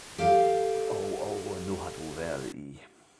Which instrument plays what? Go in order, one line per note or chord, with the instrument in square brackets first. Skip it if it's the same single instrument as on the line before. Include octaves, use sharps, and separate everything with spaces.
[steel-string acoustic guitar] G4 A4 F5